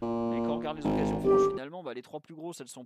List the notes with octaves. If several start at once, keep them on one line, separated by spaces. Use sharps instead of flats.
A#2
G#1
G1 G4